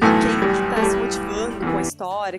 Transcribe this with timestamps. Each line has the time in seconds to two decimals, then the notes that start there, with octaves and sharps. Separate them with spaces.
0.02 B1 A2 E3 A3
0.42 G3
0.76 A3
0.83 G3
1.62 E2 C3 E3